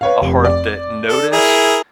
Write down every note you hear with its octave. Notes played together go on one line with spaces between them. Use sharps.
B4 C#5 F5
F1
D5
A4
E4 G#4 A#4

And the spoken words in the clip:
a heart that noticed,